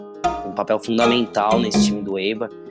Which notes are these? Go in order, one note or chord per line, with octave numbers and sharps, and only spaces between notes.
D#4 F4
G#4 A#4 D#5 E5 D6
F#2 C6
C#2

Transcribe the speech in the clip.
um papel fundamental nesse time do Eibar,